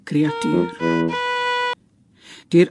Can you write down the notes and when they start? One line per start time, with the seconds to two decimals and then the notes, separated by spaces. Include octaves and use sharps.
0.25 A#4
0.52 F2
0.81 E2 B4
1.09 B4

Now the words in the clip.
kreatuur deur